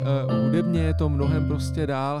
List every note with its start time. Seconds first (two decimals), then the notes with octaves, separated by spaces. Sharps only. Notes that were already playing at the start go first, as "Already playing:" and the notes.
Already playing: C3 C5
0.29 E3 A3 D5
0.76 E2
1.22 C3 F3 C4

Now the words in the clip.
eh, hudebně je to mnohem prostě dál,